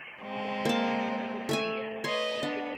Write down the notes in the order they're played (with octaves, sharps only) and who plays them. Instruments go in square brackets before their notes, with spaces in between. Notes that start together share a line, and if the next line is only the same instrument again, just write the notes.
[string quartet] G#3 C4
[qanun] A#3 A5
A3 E5 G#5
[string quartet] B4 D#5 [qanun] C#5 C6
[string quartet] B3 [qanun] D4